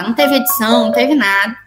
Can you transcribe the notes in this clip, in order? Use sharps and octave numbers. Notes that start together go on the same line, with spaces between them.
F#5 F6
C#6
D5 E5
D5 F5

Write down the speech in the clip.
Não teve edição, não teve nada.